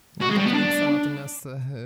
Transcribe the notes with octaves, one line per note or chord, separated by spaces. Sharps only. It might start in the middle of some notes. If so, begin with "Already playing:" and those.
F#4
G#3
G3
B3
D4